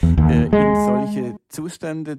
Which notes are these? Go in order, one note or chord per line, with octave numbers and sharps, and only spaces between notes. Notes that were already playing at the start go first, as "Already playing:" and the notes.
E2
D#2
G#3